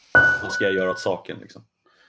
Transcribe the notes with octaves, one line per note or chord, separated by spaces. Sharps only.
F#6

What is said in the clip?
Vad ska jag göra åt saken liksom?